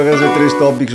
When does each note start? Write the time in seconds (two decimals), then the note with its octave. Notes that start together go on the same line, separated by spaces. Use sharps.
0.12 D4
0.17 D5
0.22 F#4
0.27 B4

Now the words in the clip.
arranjei três tópicos,